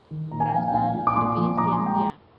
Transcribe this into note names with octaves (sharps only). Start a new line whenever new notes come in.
D#3
A#2 A#5
G#5
G5
F3 F5 G#5
G5
A#2 F5 G#5
A#2
D6
A#2 G#5 C6
F3
A#2 A#5 D6
G#5 C6
G#3
G5 A#5